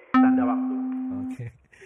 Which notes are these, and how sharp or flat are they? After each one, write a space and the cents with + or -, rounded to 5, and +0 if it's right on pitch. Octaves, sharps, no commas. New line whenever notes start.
C4 -25